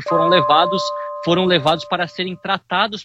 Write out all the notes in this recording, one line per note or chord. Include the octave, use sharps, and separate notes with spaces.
D5 C6 D#6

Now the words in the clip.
foram levados foram levados para serem tratados